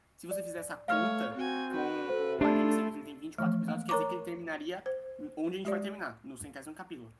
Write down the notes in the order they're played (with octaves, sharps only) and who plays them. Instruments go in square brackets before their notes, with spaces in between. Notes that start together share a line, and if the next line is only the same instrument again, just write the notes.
[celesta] D5
[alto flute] A3 [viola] C#5 [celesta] F5 F6
[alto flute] C4 [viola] F#4 G#5
[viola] F#4 B4
[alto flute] A4 [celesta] C5
[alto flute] A3 [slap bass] D4 [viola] E4 F4 [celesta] G4 D5 A5
[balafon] E3 F3 A3
A#3
A#4 C#5 A#5 C#6 D6
C5
G#3 G4 D5